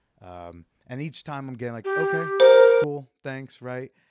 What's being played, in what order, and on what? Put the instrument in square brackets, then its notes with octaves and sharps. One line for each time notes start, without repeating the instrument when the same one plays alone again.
[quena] G4
[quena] A#4 [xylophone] C5